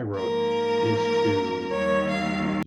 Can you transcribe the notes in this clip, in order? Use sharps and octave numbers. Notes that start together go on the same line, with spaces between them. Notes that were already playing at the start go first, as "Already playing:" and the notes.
G#2 F3 A#3 A#4
D#2 D#3 G3 C#5
F5